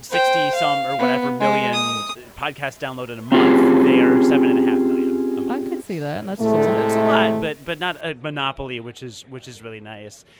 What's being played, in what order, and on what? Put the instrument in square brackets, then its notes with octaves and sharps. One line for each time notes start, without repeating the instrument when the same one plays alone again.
[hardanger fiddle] C5 G5
F5
B3
G#3
D#6
[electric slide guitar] C4 C#4 F4 G4 G#4
[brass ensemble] A2 C3 G#3 A3